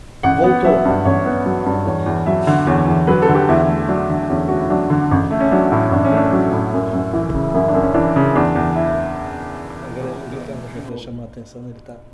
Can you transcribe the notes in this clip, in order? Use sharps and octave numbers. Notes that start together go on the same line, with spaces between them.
A1 F#5
B3
F#3 E5
G2
A1 C#5
B3
F#3
G2
E2 C#5
E2
F#3 E5
D3
E2 C#5
E2
F#3 B4
A4
D3
G4
E2 E4
A3
F#3 D4
D3
E2 C#4
A3 F#4
E4
F#3 D4
D3
A1
A3
C#4
F#3 D4
A2
A1 D4
C#4
A3
D4
F#3 D4
A2
F#2
F#2
E3 E4
C#3
F#2 E4
D4
F#2
C#4
E3 D4
C#3
E2 D4
E2
E4